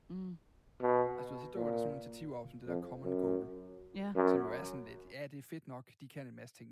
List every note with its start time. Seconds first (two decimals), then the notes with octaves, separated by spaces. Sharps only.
0.81 B2
1.55 A#2
2.67 F2
3.04 F#2
4.15 F#2